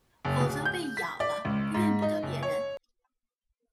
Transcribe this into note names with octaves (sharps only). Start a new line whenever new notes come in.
F#1
D1
G6
B6
D5
C#2
G#2
D#4
F#1
C#5